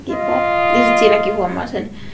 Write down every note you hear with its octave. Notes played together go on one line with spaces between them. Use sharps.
F4 D#5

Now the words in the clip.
kivaa. Ja sitten siinäkin huomaa sen